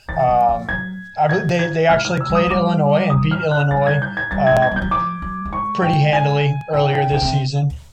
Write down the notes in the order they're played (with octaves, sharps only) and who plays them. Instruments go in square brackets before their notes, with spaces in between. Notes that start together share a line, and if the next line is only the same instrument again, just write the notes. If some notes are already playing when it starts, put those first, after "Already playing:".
[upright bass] E3 [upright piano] A6
[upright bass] F#3
F3
[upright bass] F#3 [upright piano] G#6
[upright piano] G#6
G#6
[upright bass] G#3 [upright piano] F6
[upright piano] F6
E6
[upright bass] G3
[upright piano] D#6
[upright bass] F#3
[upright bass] G3 [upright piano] D6
[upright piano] D#6
F6
F#6
[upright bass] G3 [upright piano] A6
[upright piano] G#6
G6
G#6
[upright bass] G3 [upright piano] A6
[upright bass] G#3 [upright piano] G#6
[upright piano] G#6
[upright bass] G3 [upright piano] G6
[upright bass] F#3
[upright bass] F3 [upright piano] D6
[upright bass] F#3
G3
[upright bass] G#3 [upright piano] C#6
[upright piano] G5
G#5
[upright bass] D#3 [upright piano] G5
[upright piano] G5
[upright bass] C#3 [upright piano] G5
[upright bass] C3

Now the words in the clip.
Um, I believe they they actually played Illinois and beat Illinois um, pretty handily earlier this season.